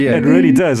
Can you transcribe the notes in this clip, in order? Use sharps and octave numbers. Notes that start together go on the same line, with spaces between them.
A#3
C4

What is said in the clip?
Yeah. it really does.